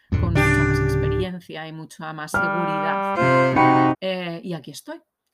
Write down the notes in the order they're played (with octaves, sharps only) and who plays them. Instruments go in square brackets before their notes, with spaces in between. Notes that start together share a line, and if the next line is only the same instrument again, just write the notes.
[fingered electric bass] D1 [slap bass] F2 D3
[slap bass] C#3 [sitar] D4 G4
[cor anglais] G3 [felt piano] F6
[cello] C3 C5 [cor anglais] F4
[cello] C3 D#4 [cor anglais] F#4 [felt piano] G5 B5 C#7